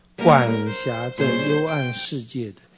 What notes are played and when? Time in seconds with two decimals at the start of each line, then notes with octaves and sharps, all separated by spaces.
0.18 G3 A#3 C#4 G4 A#4
0.68 C5
1.18 A#2 G3 C#4 G#4 C5
1.68 G5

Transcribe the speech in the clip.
管辖着幽暗世界的，